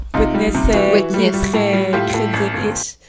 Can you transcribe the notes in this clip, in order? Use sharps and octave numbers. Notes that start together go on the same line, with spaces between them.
C3 D#4 F4
G3
C3
E3 E4 F#4
E3
G3
G3
A2
G3
A2 F4 G4
A2
A1
G1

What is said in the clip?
witness, euh, Witness. qui est très crédible-ish.